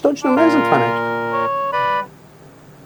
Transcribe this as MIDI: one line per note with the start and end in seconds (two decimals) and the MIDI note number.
0.24 0.32 62
0.37 1.45 46
0.37 0.99 65
0.37 1.45 70
1.33 1.72 73
1.73 2.00 71
1.73 2.00 74
1.73 2.00 83